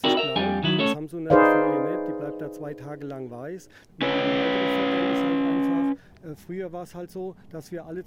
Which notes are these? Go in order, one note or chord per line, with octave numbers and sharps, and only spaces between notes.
C4 D#4 E4 F#4 A#4 D5
A#4 E5
F2 G3 D4 G#5
D#3 F#3 E4
A3 C#4 A4 C#5
D#4 G#4 B4 C5 D5 F5
C#4 B4 C#5